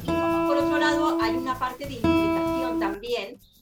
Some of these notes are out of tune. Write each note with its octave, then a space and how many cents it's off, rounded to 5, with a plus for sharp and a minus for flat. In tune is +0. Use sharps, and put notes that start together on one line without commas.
E4 +15
E4 +0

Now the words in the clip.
Y luego, por otro lado, hay una parte de implicación también